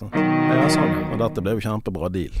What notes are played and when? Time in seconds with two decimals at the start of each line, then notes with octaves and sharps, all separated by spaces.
0.11 B2 D#3 F#3